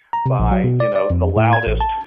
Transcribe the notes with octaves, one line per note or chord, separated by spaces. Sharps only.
A#5
C3
A#1
F#3
B2
D5
D5
F2
A2
G#6
A1
A5